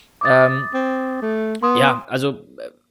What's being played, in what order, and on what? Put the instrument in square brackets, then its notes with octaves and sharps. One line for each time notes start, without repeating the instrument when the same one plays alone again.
[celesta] D6 D#6 A6
[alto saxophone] C4
A3
[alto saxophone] B3 [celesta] C6 D#6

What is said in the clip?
Ähm, ja, also äh,